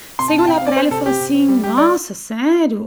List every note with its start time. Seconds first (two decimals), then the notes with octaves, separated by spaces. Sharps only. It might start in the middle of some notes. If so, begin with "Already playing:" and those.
0.19 C3 C6
0.28 A5
0.33 C3
0.38 A5
0.47 C3 G5
0.57 F5
0.62 C4 D5
0.76 C4 C5
0.91 C3 A4
1.06 C4 G4
1.20 C3
1.34 C4
1.48 G3
1.63 G3 G4
1.78 D5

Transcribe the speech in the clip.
sem olhar para ela e falar assim, nossa, sério?